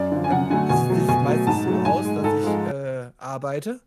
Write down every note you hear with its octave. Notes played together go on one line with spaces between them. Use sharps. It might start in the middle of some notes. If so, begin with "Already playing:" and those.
Already playing: F#2 D5
D3 F3
G#5
F#2 F#5
D3 F#3 A3 G#5
B2 G#5
F#3 A3
B2 G#5
F#3 A3
G#2 A5
F#3 A3
G#2 G#5
G#3
G#2 A4
F3 G#3